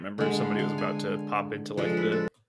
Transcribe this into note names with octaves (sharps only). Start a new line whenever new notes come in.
D3 G#3 D4
F5
F5
G#5
F3 G#3 D4 A4
B4
A4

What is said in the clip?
remember somebody was about to pop into like the